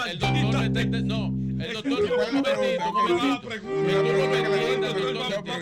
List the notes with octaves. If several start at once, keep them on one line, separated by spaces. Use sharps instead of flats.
C2 G5
C#4
G#4
B4
C#4
C#5
C5
A5
C6
F4
C#4
D#3 G4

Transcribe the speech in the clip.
el doctor No, el doctor me un momentito, un momentito. La pregunta, tú no doctor. Va